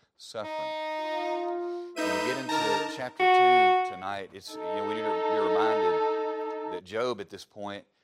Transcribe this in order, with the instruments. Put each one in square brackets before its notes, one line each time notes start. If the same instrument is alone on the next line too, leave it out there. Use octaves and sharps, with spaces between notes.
[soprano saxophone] D#4
[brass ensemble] F4
[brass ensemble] A3 B4 [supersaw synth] D#4 G6 D#7 [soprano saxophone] E5
[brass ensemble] D3 D#4 [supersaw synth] A#4 A5 [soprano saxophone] A#5
[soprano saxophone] F#4
[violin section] D#4 A4